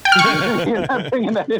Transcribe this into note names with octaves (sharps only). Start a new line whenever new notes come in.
G5
F6
C#6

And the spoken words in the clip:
You're not bringing that in.